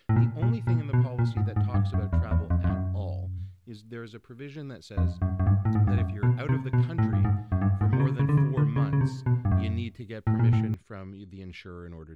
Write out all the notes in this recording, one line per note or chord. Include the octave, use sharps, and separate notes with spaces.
A2
A#2
A#2
A#2
B2
A#2
G#2
G#2
G2
F#2
E2
E2
F2
F2
F#2
F2
F#2
F#2
G2
A2
G#2
G2
F#2
B2
C3
B2
A2
G2
G#2
F#2
G2
G#2
C3
C#3
C#3
D3
C#3
D3
C#3
C#3
C3
B2
G2
F#2
A2
A#2
A2